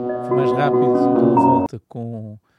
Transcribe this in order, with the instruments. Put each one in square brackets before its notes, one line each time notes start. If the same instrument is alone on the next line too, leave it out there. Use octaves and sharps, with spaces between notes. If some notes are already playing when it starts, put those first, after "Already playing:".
Already playing: [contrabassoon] B2
[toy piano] D#5
F#4
[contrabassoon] B2 [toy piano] D#5
[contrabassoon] B2 [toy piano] F#4
[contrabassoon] B2 [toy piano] C#4
[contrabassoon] A#2 [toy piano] C#4
[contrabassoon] F#2 [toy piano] A#5